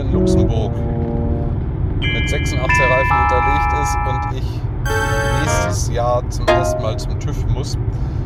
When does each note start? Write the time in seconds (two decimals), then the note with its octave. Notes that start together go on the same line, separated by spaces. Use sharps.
0.11 F#3 E4
0.48 A#2
2.02 G#6 C7 D7 F#7 G7
2.69 B5 A6 C7 D7 E7
3.10 G#5 A#5 D6 E6 E7
3.42 G#5 D7
4.86 C#4 A4 G6
5.10 C#5
5.46 A#1 F3 A#3 D#5
6.48 B2 F4 D#5 F5 G#5 A#5